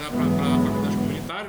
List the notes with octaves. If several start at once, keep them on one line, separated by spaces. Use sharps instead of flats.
G#2 D3 E3 F#3 G#3 B3